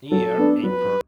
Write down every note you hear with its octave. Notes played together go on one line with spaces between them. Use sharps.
F#3 A4
B3 D4
F#3 B4